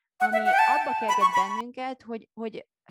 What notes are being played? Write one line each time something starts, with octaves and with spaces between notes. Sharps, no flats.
F#5
E5
F#5
G5
A5
B5
C#6
B5